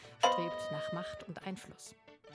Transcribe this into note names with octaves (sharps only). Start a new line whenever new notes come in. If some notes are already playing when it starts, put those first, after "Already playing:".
B3 C5 D#5 F5 B5